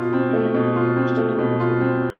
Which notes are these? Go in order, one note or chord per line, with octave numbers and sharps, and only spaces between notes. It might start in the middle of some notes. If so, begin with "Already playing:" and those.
Already playing: B2 F4
C4
A3
B2
F4
C4
A3
B2
F4
C4